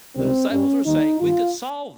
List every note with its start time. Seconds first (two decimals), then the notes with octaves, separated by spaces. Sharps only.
0.16 C#2 C3 D#3 G3 C4
0.50 G2 G3 C#4
0.85 D#2 D#3 G3 D#4
1.20 G2 D#3 G3 F4